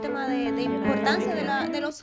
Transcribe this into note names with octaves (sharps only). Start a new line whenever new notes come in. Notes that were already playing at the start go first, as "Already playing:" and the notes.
Already playing: A3
B3
C#4
A3
A3
G#3
A3
B3
D#4
E4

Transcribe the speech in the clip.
tema de, de la importancia ¿de la- de los